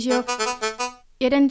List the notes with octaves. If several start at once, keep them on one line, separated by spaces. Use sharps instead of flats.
A3
B3
A3
B3
A3
B3